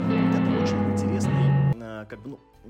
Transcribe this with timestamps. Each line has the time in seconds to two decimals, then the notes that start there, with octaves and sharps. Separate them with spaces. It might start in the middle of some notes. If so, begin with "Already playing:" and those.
Already playing: A2 F3 G#3 C4
0.10 A4
0.48 G2 E3 G#3 B3
1.23 E2 C#3 F#3